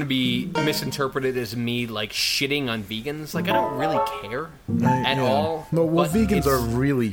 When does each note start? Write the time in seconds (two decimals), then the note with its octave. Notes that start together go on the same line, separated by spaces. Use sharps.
0.25 D#3 F#3 G#3
0.42 E3
0.55 D#3 G#3 D#4 A#4
3.34 A2 F3 G#3
3.49 D#4 F4 C#5 E5 A5 B5
3.63 A4 D#5
3.79 D5 D#5 F5 G5
3.93 G#4 C#5 A5 C#6 E6
4.68 G#2 E3 F3 A#3
4.86 A5 G#6
5.73 C5
6.11 C#2 G#2 C4 F5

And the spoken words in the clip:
to be misinterpreted as me like shitting on vegans. Like I don't really care I- at yeah. all. No, well, vegans it's- are really